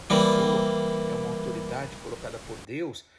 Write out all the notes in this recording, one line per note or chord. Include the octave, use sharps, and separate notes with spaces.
E3 G3 A#3